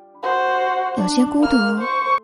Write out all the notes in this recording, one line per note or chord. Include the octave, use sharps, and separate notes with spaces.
F#4 C5
D4
A#3 F6
C5 C#6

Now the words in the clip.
有些孤独，